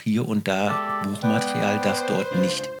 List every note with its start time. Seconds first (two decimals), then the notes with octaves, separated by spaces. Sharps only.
0.69 G#3 G4 A4 D5 E5
1.23 B3 B4 D5 G5
1.75 C5
2.31 C#2 D4 F4